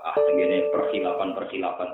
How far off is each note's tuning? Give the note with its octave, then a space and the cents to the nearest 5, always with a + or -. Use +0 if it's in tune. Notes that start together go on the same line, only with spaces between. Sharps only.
A4 +0 D5 +0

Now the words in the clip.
ah, tenggene persilapan persilapan